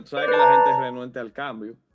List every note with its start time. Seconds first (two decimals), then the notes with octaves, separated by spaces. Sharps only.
0.17 C5
0.22 D5
0.28 B4
0.34 A5
0.39 A#5